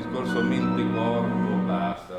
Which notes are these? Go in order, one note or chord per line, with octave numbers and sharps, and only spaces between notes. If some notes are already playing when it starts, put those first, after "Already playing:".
Already playing: A#2 F#3 B3 D#4
F#6
E6
D#6